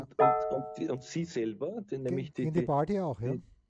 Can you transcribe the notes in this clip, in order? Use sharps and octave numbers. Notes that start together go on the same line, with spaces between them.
A4 D#5 F#5 A5 E6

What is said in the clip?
Und, und, und, und sie selber, die, nämlich die, die, die Baldi auch, ja.